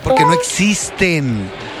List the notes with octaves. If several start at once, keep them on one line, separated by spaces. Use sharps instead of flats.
C4
A4
B4